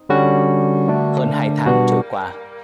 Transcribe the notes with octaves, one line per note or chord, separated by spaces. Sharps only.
D3 G3 C#4 F#4
D3 A3 D4
B2 G3 B3 D4 F#4